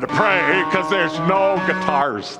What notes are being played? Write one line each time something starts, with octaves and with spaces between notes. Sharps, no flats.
D3
D3
D#3
E3
C3
F#3